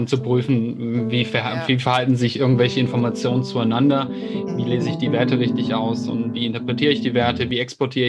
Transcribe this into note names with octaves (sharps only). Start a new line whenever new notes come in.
A3
A3
G3
B3
A3
G3
C4
C4
B3
G3
A3
G3
F3
G3
F3
D3
E3
C3
D3
B2
C3
A2
A2
B2
A2
A2
F2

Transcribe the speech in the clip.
um zu prüfen, wie, ver ja. wie verhalten sich irgendwelche Informationen zueinander, mhm. wie lese ich die Werte richtig aus und wie interpretiere ich die Werte, wie exportiere